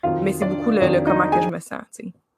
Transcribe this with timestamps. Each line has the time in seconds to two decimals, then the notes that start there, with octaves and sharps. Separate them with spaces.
0.03 F2 D#3 F#3 F4 F5
0.42 D4 D5
0.81 F2 D#3 F#3 D4 D5
1.07 D#4 D#5
1.32 G#4 G#5